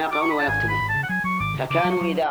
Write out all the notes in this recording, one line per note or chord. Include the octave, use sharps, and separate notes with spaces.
D6
C#6
B5
A5
G#1 G#5
G#1
B5
G#1
A5
C#3
F#5
F#3 G#5
F#3 C#6
G#1 D6
C#3
C#3 D6
F#3
C#6
F#3